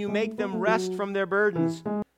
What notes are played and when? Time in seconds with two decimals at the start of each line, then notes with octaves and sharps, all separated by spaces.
0.08 G#3
0.23 A3
0.38 B3
0.52 A3
0.67 F#3
1.56 E3
1.86 G#3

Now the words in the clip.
you make them rest from their burdens.